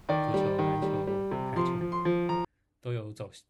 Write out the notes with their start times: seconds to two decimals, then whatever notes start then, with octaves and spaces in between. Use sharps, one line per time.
0.09 D#3 D5
0.34 G3
0.59 D#3
0.82 G3
1.07 G3
1.31 C3
1.56 F3 C6
1.81 F3
1.92 C6
2.05 F3
2.29 F3 A#5